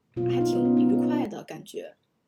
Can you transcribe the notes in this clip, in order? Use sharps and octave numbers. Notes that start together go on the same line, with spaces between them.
B2 F#3 A#3 F4
F4
D#4
B3
C#4
D#4
D#4